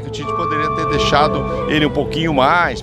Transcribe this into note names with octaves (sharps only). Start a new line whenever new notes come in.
A3 D6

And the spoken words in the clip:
que o Tite poderia ter deixado ele um pouquinho mais,